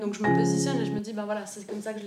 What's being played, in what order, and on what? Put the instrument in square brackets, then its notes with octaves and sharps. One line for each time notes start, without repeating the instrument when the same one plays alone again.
[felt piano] C#3 F3 G#4 G#5 A#6